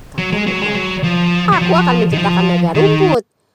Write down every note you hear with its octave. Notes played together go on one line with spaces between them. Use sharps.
F#3
G#3
F#3
G#3
F#3
F3
F#3
F3
D#3
F3
D#3